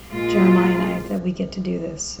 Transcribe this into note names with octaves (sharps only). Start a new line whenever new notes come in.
A#2 G#3 F4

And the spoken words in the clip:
Jeremiah and I that we get to do this.